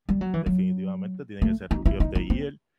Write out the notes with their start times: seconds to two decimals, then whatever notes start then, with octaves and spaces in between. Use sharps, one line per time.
0.09 G3
0.21 F#3
0.34 E3
0.46 F#3
1.42 A3
1.71 D#4
1.86 E4
2.00 D#4
2.15 D#4
2.30 C4